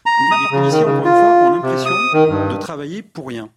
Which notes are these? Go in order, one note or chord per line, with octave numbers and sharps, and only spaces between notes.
A#5
D#6
C#3
D#3
C#3
F4
C3
D#6
D#3
G2